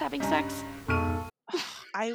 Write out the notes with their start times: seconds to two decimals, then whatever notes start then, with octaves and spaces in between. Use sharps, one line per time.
0.20 G2 C#3 G3 D#5 G#5 A#5
0.88 B1 F2 G#2 A4 C#6 F6 D#7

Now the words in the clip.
having sex? I